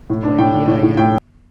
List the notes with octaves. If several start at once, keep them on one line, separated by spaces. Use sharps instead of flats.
A2
D4
A2 G5
D4
A2
A2
A2 G5